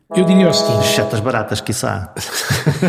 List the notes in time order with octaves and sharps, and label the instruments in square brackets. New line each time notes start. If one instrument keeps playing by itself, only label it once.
[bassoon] E3 [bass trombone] G#3